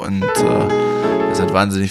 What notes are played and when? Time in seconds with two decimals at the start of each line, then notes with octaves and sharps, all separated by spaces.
0.21 B4
0.28 A4
0.36 B2 G#3 D#4 G#4
0.69 G#4
1.02 F#3 A3 C#4 E4 A4
1.11 G#4
1.20 A4
1.36 G#4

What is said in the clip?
und äh, das hat wahnsinnig